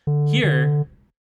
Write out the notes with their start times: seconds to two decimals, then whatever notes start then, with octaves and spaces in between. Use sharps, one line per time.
0.07 D3
0.44 D3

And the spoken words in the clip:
Here,